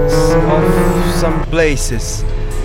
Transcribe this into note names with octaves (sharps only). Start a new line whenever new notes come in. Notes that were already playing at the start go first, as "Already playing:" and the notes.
Already playing: D3 B4
D#3
E3
A4
F3 A#4
F#3
F3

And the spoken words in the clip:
of some places,